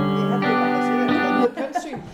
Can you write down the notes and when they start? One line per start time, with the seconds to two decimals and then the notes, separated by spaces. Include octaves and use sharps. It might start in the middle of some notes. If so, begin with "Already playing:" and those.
Already playing: D3 G3 C#4
0.42 B3 D4 G4
1.09 B3 D4 G4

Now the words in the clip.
Ja, det var da sikkert noget kønssyn.